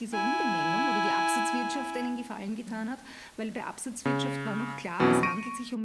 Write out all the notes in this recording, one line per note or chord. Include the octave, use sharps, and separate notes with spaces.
E4 G#5
C#3
F2 B2 E3 F#3 C#4
C#6 A#6 D7 D#7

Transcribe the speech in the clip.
dieser Umbenennung oder die Absatzwirtschaft einen Gefallen getan hat, weil bei Absatzwirtschaft war noch klar, es handelt sich um